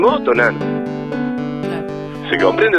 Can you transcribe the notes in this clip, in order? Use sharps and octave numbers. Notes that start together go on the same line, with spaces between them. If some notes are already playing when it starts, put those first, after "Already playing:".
B3
A3 C#4
D3
G3 B3
D3
B3 C#4
D3
G3
D3
B3
C#3
E4
C#3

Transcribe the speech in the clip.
moto, Nano. Claro. ¿Se comprende?